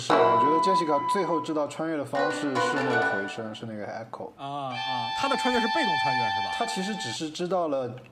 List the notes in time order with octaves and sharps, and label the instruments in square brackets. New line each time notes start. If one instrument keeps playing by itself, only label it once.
[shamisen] F#3 A#3 E4 [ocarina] B5
[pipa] C4 F#4 B4
D4
B3 F4 F#4 A#4
C#3 C#4 A4 A5
D5 E5 F#5
G3
[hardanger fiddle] G5 A5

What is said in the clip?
是，我觉得杰西卡最后知道穿越的方式是那个回声，是那个 echo。啊啊，他的穿越是被动穿越是吧？他其实只是知道了